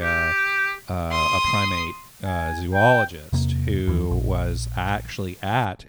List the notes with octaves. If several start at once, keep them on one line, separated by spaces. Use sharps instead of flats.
G4
C6 D#6
G#5
G5
E2 C3 A#3
D#2 E3
A#1